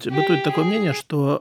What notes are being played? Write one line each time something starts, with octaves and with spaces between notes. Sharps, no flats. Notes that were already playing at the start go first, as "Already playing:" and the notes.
G4
G#4